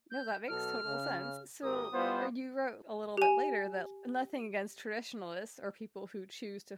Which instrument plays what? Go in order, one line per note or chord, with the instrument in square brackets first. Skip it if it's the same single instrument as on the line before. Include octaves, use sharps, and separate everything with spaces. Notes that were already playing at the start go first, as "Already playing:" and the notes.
[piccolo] G6
[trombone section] B2 F#3 A4 [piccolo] F6
[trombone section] C#3
[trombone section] G#1 G4 A#4 [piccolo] D#6
[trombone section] G3 E4 F4 [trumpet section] B3 C5
[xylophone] G4 G#5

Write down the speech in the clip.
No, that makes total sense. So, you wrote a little bit later that nothing against traditionalists or people who choose to